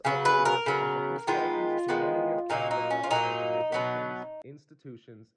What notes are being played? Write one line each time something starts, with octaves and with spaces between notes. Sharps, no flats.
C#3 F#3 B3
B4
A#4
C#3 F#3 B3
D#3 G#3 B3 F4
D#3 G#3 B3
A#2 F#3 A#3 D#4
D#4
C#4
F4
A#2 F#3 A#3 D#4
B2 F#3 B3